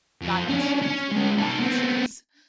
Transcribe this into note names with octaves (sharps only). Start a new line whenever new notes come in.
F2
C#4 D4
C#4
G#3 C#4
D#4 A4
B3 C4